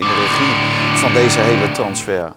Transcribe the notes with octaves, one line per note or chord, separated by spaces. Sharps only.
A2 D3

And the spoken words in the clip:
In de regie van deze hele transfer.